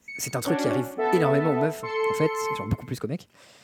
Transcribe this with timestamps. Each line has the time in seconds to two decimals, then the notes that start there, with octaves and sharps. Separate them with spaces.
0.08 C#7
0.46 C#4 D4 F#4
0.97 B3 A4 E5 A5
1.82 A4 C6 C#7